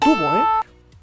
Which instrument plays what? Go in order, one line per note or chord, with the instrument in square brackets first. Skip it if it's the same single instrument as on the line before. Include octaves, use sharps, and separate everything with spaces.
[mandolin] A4